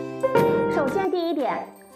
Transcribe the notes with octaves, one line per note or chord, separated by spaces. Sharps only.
C5
A#1 G#2 D#3 G3 A#4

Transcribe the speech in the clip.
首先，第一点，